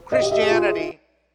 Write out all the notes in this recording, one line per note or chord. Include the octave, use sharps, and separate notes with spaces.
D#5
G4
E5
G#4
F4